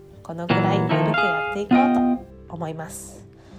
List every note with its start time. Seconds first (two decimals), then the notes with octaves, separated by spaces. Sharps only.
0.50 A#2 E3 F#3
0.89 D#3 F3 A3 A#3 D#4 E4
1.14 G#4 F5
1.71 B3 F4 D#5 G5